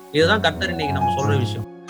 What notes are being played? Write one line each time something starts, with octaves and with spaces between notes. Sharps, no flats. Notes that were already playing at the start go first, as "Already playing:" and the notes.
F#2
E2
F#2
G#2